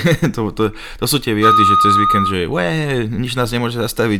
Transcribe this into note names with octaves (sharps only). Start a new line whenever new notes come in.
D#6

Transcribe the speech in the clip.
to, to, to sú tie výjazdy, že cez víkend, že ué, nič nás nemôže zastaviť,